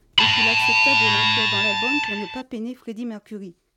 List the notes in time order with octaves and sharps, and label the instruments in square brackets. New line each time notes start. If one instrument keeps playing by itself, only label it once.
[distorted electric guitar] A5 B5